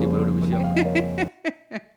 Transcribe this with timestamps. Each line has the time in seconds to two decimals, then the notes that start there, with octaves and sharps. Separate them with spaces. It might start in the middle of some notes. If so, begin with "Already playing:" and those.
Already playing: F2 C#3 G3 A#3 G#4 C5
0.52 G5
0.64 F5
0.74 D#5
0.85 A#4 C#5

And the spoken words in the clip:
sí, por Eurovisión.